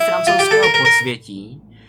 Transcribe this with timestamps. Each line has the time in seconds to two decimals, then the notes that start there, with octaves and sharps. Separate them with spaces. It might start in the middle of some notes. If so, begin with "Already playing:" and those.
Already playing: E4
0.27 F4
0.39 G4
0.51 A4
0.63 A#4
0.74 A#4
0.85 A#4